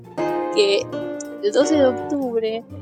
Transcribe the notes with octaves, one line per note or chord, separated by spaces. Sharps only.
D#4 F4 G#4 C5
D4
D4 F#4 A#4 B5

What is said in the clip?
Que el 12 de octubre